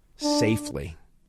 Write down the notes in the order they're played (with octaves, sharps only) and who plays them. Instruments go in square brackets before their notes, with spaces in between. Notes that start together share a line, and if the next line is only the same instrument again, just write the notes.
[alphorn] D4